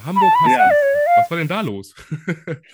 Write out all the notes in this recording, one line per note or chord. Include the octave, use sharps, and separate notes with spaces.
B5
A5
B5
A5
F#5
D5
C#5
D5
F5